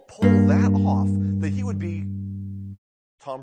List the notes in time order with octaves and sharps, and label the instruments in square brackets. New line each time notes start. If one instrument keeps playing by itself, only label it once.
[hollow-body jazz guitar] G2 A#3